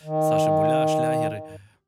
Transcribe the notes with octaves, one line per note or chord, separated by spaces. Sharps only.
D#3